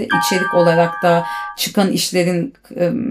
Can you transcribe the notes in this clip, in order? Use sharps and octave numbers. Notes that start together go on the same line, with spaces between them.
G#5 A#5 D6 G6 G#6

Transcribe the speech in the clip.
İçerik olarak da çıkan işlerin e,